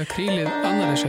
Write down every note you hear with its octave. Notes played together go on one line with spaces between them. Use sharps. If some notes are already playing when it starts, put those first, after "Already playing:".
A#4
D5
D4 D#4
G4
A#3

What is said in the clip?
að krílið annar þess